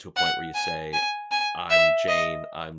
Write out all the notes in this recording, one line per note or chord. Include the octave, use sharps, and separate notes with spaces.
F#5
G#5
G#5
G#5
E5
D#5